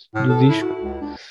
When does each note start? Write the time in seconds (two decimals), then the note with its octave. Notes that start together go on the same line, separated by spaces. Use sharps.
0.14 A2
0.29 A4
0.49 E4
0.62 F#4
0.82 C#2
1.01 D4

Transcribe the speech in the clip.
do disco.